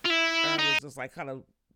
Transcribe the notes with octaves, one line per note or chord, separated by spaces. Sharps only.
F4
E4
D#4